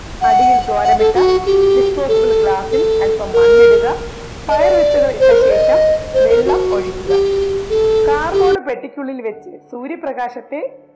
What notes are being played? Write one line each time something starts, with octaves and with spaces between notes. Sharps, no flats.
F#5
F#5
A4
F#4
G4
A4
A4
A#4
D#5
D5
C5
A#4
C5
D#5
C5
A#4
F#4
G4
A4
G4